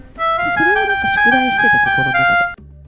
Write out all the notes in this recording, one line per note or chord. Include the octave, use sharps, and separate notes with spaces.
E5
F5
G#5
G5
G5
G5
G#5
G5
G#5
G5
F5